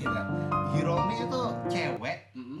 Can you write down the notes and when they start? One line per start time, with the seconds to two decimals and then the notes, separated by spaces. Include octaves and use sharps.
0.06 G2 D6 F6
0.29 D3 F3
0.51 G2 C6 D#6
0.74 D3 F3
0.97 A#2 A#5 D6
1.19 F3
1.43 A#2
1.65 F3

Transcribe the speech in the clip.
Iya. Hiromi itu cewek, Mm-mm.